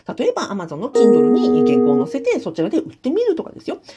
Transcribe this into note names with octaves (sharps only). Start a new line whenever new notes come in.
B3 G#4 A#4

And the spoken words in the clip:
例えば Amazon の Kindle に原稿を載せて、そちらで売ってみるとかですよ。